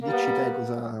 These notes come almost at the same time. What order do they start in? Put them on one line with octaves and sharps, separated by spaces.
A#3 G3 B3